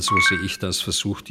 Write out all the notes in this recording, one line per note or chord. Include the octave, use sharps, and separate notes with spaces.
C#6
C#7
G6